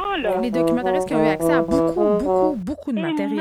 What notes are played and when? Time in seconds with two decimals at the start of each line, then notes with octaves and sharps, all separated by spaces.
0.24 F#3
0.53 E3
0.81 F#3
1.11 D#3
1.40 E3
1.68 E3
1.97 G#3
2.26 F#3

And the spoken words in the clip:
les documentaristes qui ont eu accès à beaucoup, beaucoup, beaucoup de matériel.